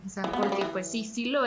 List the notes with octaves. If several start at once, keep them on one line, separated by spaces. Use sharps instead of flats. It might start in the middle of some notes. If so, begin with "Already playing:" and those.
E3
B3
C#3
G3
E3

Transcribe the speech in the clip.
o sea, porque pues sí, sí lo